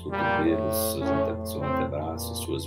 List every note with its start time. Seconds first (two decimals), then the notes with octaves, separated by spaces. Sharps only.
0.10 A#2 G3
0.41 A2
1.00 A2 C#4
1.30 A2
1.60 C4
1.89 A#2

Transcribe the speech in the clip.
cotovelos, seus ante, seu antebraço, suas